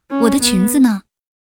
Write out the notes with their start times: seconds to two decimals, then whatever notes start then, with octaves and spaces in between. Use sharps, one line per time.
0.11 C#4
0.41 B3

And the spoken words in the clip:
我的裙子呢？”